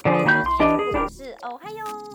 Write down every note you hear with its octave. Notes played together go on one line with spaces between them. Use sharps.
D3 F3 G#4
D#3 A#3 F#4 B5 G6
C6
E3 D4 G4 D#5
G#4
D4 E4 G4 G#4 A#4